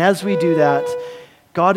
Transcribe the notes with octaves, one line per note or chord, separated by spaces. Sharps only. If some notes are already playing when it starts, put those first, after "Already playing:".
B4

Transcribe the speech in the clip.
as we do that, God